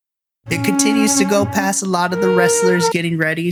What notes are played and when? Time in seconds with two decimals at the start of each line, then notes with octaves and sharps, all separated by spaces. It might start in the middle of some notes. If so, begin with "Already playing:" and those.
0.52 C#4
2.14 A#4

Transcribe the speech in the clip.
it continues to go past a lot of the wrestlers getting ready.